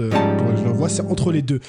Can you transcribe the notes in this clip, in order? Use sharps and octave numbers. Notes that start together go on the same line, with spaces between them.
G#2 F3 G3 C#4 D#4 A5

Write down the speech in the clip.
Euh, je vois, c'est entre les deux.